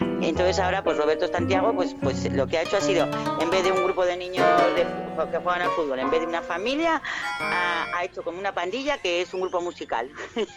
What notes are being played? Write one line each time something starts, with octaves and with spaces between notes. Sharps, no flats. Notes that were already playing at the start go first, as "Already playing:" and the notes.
G3 B3 E4 F4 G4 B4
E2 G#4 B4 E5 G#5
D#4 A#4 D5 D#5
G2 C4
C#4 D4 F#4 C5 D#5
F2 B2 F#3 C#4
D#5
D3
E5
A3
D#4
B3
A3
G4
D5
E3 G#3 G4 A4 A#4 C5
D#4 F#4 A4 C#5 D5
E2 F#3
A#4 C#5
B3 C5 F5 C6 C#6
G#5 B5 F6 B6 C#7
D#3 G#3 D#5 G6 C#7 D7
D#5 F5